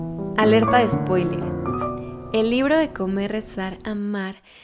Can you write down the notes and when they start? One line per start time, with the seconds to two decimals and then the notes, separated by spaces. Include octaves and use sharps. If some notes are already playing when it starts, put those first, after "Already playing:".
Already playing: E3 B3
0.18 G3
0.42 A2
0.63 D6
0.68 A#3 C#5 C#6
0.92 D3
1.17 F3
1.41 F2
1.66 B2 D6
1.73 D#6
1.81 D5 D6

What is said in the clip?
Alerta de spoiler. El libro de Comer, Rezar, Amar